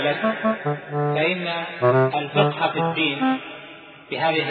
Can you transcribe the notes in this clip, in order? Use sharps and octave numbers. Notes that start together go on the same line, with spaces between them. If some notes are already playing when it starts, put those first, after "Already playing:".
A3
A3
D3
D3
B2
C3
D3
E3
C4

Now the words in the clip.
لك فإن الفقه في الدين بهذه